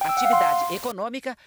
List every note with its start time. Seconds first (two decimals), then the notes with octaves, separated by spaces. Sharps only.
0.01 G5
0.09 E6
0.17 F#5
0.25 F5
0.33 C6